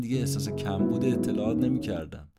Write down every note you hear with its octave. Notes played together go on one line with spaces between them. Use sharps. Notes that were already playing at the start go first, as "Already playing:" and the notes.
F#1 F#2 C#3
F#1 F#2 C#3
G#2 F#3 B3 E4
G#2 F#3 B3 E4
D#2 D#3 A#3 C#4
D#3 A#3 C#4